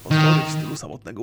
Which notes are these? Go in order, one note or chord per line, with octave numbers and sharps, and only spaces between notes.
D#3